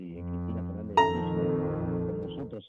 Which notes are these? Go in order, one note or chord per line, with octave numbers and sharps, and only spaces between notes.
F2
A#1 F2 D#3 A4 A#5